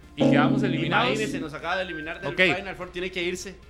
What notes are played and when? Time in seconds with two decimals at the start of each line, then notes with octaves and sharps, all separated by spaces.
0.20 C#3 A#3 C4 C#4 D#4
1.72 G6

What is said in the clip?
y quedamos eliminados. Imagínese, nos acaba de eliminar del Ok. Final Four, tiene que irse.